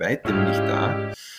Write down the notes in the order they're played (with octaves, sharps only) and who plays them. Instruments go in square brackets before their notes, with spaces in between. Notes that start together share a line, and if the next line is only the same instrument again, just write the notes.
[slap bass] G#2 [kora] F3 G3 D#5 [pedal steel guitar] C#4 E4 F5 [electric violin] G4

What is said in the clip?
weitem nicht da.